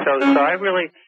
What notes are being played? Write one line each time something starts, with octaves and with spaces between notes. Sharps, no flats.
C#4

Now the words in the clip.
So so I really